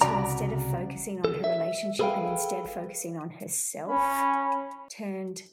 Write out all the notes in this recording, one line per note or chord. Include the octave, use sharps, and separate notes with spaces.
C2 F#2 C#3 F#4 D5 A#5
A4
E5
G#4 A4 B4 C#5 F5 G5
C#4 B5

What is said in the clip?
to instead of focusing on her relationship and instead focusing on herself turned